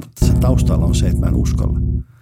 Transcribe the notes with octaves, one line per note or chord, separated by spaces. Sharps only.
G#1 C#2 B2 F3